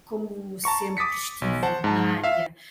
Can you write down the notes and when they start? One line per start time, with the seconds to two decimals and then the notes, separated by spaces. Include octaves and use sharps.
0.64 A5 A#5 C#6 C#7
0.97 D6 D#6 A6 B6 C#7
1.42 B1
1.63 C5 F#5 A5
1.84 G#2 A5
2.24 E5 F5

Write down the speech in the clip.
como sempre estive na área